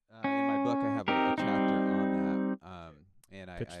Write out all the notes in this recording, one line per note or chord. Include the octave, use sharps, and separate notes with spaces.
C#4
C4 D#4 G4 A#4
G3 C4 D#4